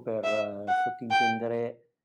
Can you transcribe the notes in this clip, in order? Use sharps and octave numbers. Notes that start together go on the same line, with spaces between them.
E5
F#5
G5